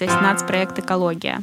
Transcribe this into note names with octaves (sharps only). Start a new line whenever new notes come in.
F3 B3 C4 F4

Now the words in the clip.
есть нацпроект «Экология».